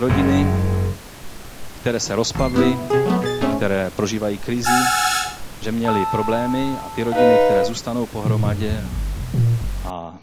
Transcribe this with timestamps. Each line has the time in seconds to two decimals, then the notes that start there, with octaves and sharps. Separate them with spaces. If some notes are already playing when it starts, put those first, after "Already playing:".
0.09 F#1 G#2
2.35 A1 C7
2.54 G2 B3 E4
2.90 C3 G#4
3.05 F#3 A3 B3
3.22 B2 G#4 A6
3.41 G#2 A3 C4 C#4
4.64 F#5 G#5 E6 F6 G#6 A6
5.85 A5 E6
7.12 D#4 B4 F5
8.25 A2
8.44 G2
8.69 B1
8.92 G1
9.17 E1
9.34 A#2
9.61 F#1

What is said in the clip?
rodiny, které se rozpadly, které prožívají krizi, že měli problémy a ty rodiny, které zůstanou pohromadě a